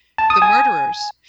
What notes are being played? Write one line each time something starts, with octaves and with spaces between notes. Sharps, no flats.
A5
D#6
G#5